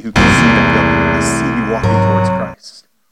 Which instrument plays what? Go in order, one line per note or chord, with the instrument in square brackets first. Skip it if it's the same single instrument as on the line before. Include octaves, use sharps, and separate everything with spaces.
[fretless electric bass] G1 F2 [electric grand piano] C2 [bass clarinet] G#2 [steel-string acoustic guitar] F#3 A3 A#3
[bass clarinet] E2 [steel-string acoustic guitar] E3 A3 [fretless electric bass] A#3
[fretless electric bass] G#2 [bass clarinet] F#3 [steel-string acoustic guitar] A#4